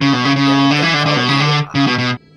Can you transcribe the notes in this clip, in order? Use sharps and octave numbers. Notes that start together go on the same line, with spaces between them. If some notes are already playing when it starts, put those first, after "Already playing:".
C#3
B2
C#3
C#3
D3
E3
D3
D3
B2
C#3
D3
C#3
B2
B2